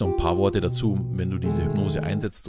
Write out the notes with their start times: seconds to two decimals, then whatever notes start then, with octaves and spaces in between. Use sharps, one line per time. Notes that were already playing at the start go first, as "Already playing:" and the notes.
0.05 F4 G4
0.57 B2
1.44 D#3 G#3 A3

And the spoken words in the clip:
noch ein paar Worte dazu, wenn du diese Hypnose einsetzt